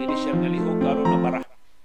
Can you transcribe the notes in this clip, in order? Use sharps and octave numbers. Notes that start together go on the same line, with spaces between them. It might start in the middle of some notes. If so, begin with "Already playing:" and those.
Already playing: C4
D#4 C6
F3
A3
C4
F3 A#5